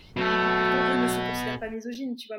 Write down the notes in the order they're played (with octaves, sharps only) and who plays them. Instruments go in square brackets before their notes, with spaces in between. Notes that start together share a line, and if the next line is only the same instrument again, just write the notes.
[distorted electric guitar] B2 B3 [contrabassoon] F#3 [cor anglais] A3